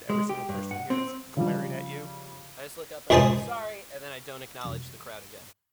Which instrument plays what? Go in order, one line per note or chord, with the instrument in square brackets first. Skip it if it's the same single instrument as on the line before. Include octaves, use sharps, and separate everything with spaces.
[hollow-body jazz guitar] G#3
G4
G2
F#5
C4
[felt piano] C#3 F3 G3
[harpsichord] C#2 G#2 G#4 C5 A5 D#6